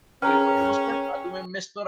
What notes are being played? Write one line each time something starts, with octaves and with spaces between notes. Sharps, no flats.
C#4 G#4 A#4 B4 G5 G#5 A#5 F6